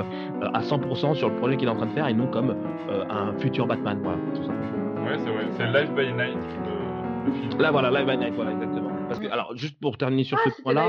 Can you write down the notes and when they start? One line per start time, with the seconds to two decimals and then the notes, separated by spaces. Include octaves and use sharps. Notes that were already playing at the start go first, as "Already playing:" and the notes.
Already playing: F#3
0.12 D4
0.34 B3
0.58 F4
0.81 F3
1.03 C4
1.27 A3
1.50 F3
1.73 G#2
1.96 A#3
2.20 F3
2.42 D#4
2.65 E3
2.89 C4
3.12 G3
3.35 E3
3.58 C3
3.81 G#3
4.04 D#3
4.27 C#4
4.50 A2
4.73 G#3
4.96 E3
5.19 B3
5.43 F#3
5.65 E4
5.89 B3
6.11 A4
6.34 E2
6.57 F#3
6.80 B2
7.04 A#3
7.27 C#3
7.50 B3
7.74 F#3
7.97 D4
8.19 G2
8.43 F#3
8.66 D3
8.89 G2